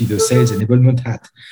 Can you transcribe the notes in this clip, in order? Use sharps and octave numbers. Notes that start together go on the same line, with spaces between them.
A4
A4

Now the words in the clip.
is the sales enablement hat.